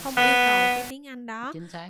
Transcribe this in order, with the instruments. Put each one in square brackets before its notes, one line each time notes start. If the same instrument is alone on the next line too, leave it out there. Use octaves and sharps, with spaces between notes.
[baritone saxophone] B3